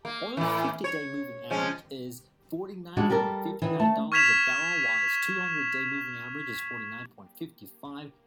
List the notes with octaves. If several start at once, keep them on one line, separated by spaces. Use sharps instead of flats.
A#3
A2 E3
C#5
F3 G#3 C#4
G3 G#3 D4 F#4
G3 G4 A4 A#4
D#3 E3
A3 A5
C#6 F6 G#6 B6 E7 F7